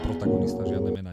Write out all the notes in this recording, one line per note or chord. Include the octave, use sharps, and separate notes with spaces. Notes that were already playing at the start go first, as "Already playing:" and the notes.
Already playing: E2
C#3 F#3 A#3
E2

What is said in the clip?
protagonista, žiadne mena,